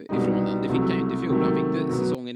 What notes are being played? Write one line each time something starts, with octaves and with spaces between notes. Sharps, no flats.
C2 B2 G3 D#4
C2 C3 F#3 A3
C3 D#3 F#3 A3
B2 F#3 B3